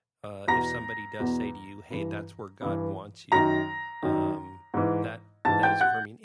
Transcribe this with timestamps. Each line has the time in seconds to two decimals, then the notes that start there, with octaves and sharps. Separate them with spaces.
0.48 E2 B2 A#5 A#6
1.19 E2 B2
1.90 G2 E3
2.61 G2 E3
3.32 F#2 D#3 A#5 A#6
4.03 F#2 D#3
4.74 G#2 E3
5.45 G#2 E3 A5 A6
5.63 G5 G6
5.80 F#5 F#6